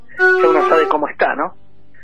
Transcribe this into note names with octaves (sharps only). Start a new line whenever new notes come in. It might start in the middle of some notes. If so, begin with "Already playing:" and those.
F#4 F#6
E6
G4 D6
E6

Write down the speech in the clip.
Ya uno sabe cómo está, ¿no?